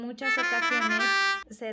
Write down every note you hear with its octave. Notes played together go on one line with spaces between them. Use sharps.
A4
E4
F4
E4
D4
E4
F4
G4